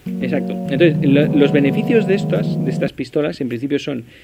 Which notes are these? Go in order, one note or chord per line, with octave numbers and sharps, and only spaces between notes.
F#3 A#3
F#3 A#3
D#3
C#3
D#3
F#3
G#3 B3
G#3 B3
G#3 B3
F#3 A#3
G#3
D#3
F3
F#3 A#3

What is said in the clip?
Exacto. Entonces, lo- los beneficios de estas, de estas pistolas, en principio, son